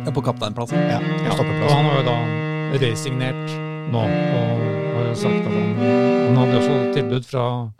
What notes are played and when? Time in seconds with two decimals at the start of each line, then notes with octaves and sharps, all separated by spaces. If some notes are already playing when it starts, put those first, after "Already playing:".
Already playing: B2
0.69 D3 F3
1.00 D#3
2.79 D#3
3.98 D3 F3
4.58 D#3 G3
5.18 F3 G#3
5.48 F3 G#3
5.78 G3 B3
6.38 G3 B3